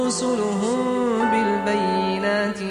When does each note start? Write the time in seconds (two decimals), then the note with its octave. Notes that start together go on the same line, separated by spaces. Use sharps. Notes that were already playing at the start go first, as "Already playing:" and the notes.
0.04 F3 B3 G4
1.20 F#2 A4 A5 F#6